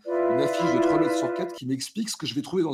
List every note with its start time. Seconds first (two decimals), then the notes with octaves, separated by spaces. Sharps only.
0.06 E4 F4 B4 D5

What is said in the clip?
une affiche de 3 mètres sur 4 qui m'explique ce que je vais trouver dans